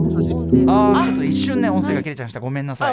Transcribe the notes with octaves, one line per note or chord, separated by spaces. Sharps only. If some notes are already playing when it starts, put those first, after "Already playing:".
Already playing: E2 E3
E2
C3
G3
G2
G2
G3